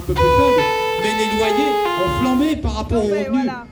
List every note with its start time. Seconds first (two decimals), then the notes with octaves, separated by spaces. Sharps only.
0.16 B4
0.59 A4
1.01 A4
1.43 G#4
1.86 F4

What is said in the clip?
peu plus faibles, mais les loyers ont flambé par rapport aux revenus voilà.